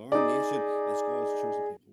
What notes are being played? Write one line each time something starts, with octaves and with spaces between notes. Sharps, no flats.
D#4 G#4 D5